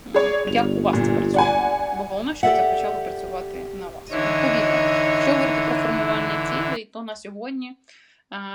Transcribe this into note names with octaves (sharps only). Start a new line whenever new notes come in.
G#4 C#5 D5
G1 F7
A#2
D5 F#5 G#5
G4 A4 C5 D5 E5 F#5
D3 E3 D#4 E4 C#5 D#5